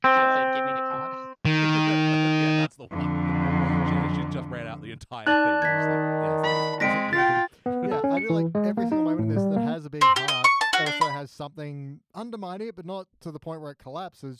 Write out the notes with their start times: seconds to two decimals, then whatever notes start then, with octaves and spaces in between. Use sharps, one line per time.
0.04 C4
1.45 D#3
2.91 F2 D3
5.27 D#4 D5 A5 F#6 F#7
5.62 D#3 G#6 B6
6.44 B5
6.80 G#3 C4 A#6 B6 D7
7.13 F4 G5 A6
7.66 B3
7.91 A4
8.04 C#4
8.17 C#7
8.30 E3
8.55 G#3
8.77 A#3
8.92 D#4
9.19 A2
9.36 G3
9.56 A#3
10.01 C4
10.16 G4
10.28 D#5
10.44 C#6
10.61 A5
10.73 F#4
10.86 D4
11.01 B5